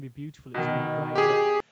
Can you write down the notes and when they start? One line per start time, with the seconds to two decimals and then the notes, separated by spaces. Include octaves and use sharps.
0.54 B2 D#3
1.15 G4 G#4